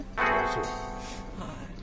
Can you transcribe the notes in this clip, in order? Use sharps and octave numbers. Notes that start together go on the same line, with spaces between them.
A3 B3 C4 F#4 G#4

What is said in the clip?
あそうはい。